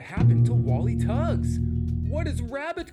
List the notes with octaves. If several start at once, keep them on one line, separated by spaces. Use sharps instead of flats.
E1 A#2